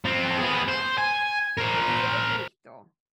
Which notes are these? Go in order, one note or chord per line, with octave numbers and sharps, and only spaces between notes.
F3 C4
B3 G#4
C5
G#5
A#4 C5